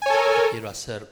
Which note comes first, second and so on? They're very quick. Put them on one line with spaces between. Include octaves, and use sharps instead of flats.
G#5 C#5 A4 A#4